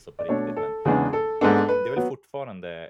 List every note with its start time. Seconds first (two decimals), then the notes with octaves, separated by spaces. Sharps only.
0.19 D5
0.29 B2 A3 D4 C#5
0.56 A4
0.85 E2 C#3 G#3 B3 D4 G#4
1.13 A4
1.41 G#2 G#3 B3 D4 A4
1.69 B4
1.96 F#3 B3